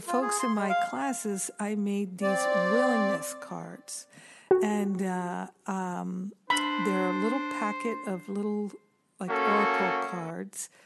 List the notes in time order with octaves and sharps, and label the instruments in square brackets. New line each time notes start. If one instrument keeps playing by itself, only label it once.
[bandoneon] F4
G#4
C6
G#3
F5
[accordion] C4 D5
[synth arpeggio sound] F#4
[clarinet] D4 [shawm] C5 [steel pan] B5
[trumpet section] A#3 C#4 F#4 A4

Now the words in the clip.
folks in my classes, I made these willingness cards. And uh, um, they're a little packet of little like oracle cards.